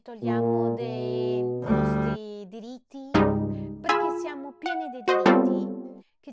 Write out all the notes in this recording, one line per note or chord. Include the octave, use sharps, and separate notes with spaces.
A#2
B2
D2 G3
C#2 G#2 G3 G#3 D#4
F4 G#4 G#5 B5 E6
F#5
F#4 C5 D#5
G3 B3 C4 F4 A4 C#5